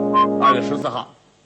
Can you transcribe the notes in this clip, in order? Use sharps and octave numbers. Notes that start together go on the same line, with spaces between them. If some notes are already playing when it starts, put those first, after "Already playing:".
Already playing: A#2 G#3 C#4
C6
C#6